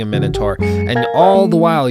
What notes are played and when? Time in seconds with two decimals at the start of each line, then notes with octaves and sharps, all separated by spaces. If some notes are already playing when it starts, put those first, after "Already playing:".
0.13 C#3 E3 F#4
0.31 G1 G4
0.59 F#2 G#3 G#4 C#7
0.95 A#4 F5 G#5 G#6 A#6
1.19 A#4 D5 E5 F5 G5
1.35 A3